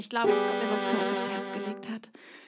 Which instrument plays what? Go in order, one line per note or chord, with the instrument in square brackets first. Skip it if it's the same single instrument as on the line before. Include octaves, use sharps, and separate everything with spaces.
[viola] G3 B3 [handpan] G4 G#4